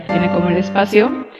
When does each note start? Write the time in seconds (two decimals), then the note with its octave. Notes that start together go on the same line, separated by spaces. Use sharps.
0.09 G2 D5 F5 A5 C7
1.00 C4 D#4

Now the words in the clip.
tiene como el espacio,